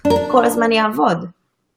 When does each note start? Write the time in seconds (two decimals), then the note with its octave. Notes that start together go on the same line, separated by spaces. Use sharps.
0.05 D4
0.10 A#4
0.16 D4